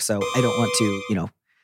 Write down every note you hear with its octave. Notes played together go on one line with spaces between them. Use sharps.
B4 C6 D6 D#6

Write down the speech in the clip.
So I don't want to, you know,